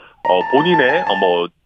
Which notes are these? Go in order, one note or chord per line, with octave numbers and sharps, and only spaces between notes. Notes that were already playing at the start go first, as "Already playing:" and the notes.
A#5
A5
A5
A5
G#5
A5